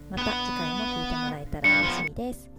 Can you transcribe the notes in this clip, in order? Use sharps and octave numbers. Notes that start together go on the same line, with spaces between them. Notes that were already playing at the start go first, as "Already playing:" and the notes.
B3 B4
G2 C#7
F3 B3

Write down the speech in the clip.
また次回も聞いてもらえたら嬉しいです。